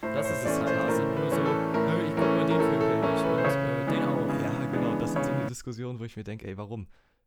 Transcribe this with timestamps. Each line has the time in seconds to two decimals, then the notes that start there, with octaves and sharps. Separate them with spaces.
0.03 A2 C5
0.17 C#5
0.25 C5
0.45 E3 A3 C#4 D5
0.67 C5
0.88 A2 A#4
1.17 B4
1.32 E3 A3 C#4
1.46 A4
1.74 A2 A#4
2.17 E3 A3 C#4 A#4
2.50 A#4
2.59 A2 A4
2.81 A4
3.02 E3 A3 C#4 A#4
3.23 B4
3.38 C5
3.44 C#3 C#5
3.87 E3 G#3 B3 D4
4.29 C#3
4.73 E3 G#3 B3 D4
5.16 C#3 C#5